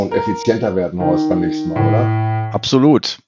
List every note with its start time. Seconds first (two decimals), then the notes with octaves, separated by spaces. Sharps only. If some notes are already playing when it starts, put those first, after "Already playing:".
0.11 A#4
1.00 D#3
1.76 A2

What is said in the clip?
und effizienter werden, Horst, beim nächsten Mal, oder? Absolut.